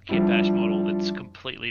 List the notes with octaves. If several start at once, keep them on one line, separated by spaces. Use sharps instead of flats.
F3 G3 D4 E4